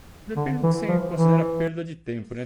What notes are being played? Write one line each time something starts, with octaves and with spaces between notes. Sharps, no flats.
D3
E3
F3
E3